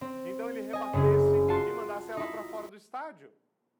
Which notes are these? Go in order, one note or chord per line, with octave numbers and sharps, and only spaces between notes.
C4
D#5 G#5
F#1 F#2 C#3 G#4
F4 F#4 A5 C6
D#4 E4